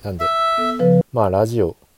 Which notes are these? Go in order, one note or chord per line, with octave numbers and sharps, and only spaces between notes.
E5
B3 A4
C#3 F3 B4